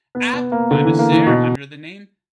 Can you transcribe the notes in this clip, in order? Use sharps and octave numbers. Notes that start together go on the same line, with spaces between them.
B3
B3
A#3
D3
E3
A#3
E3
B2